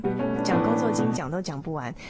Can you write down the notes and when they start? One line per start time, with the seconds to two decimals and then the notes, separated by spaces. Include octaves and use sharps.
0.03 B2 G3 B3
0.19 A3 C#4
0.36 B3 D4
0.51 A2 E3 B3 D4
0.98 B2